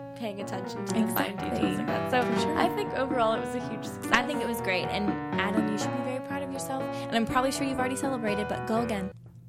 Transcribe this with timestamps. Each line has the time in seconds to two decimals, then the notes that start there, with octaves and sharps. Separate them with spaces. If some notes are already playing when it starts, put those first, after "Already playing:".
Already playing: C#4
0.40 A#2 C#4
0.53 B3
0.64 A#3
0.76 G3
0.89 A#2 F#3
1.38 E2
1.63 D3
1.88 G2 E3
2.12 E3
2.21 G3
2.32 G3
2.36 F#2 A#3
2.62 D3
2.87 E2
3.11 D3
3.30 A#3
3.35 E2 B3
3.59 C#3 E3
3.85 G2
4.04 D3 D4
4.14 C#4
4.24 B3
4.34 E2 A#3
4.59 B2
4.83 E2
5.08 D3
5.32 F#2 F#3
5.57 D3
5.81 A#2 C#4
6.30 F#2
6.55 E3
6.80 A#2 C#4
7.29 E2 D4
7.54 C#3 E3
7.79 G2 B4
8.03 D3
8.27 E2 B4
8.53 B2
8.77 E2